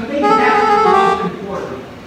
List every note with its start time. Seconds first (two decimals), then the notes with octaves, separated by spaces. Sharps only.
0.22 G#4
0.29 A4
0.37 G#4
0.45 A4
0.53 G#4
0.61 A4
0.68 G#4
0.76 A4
0.84 F#4 G#4
0.92 G4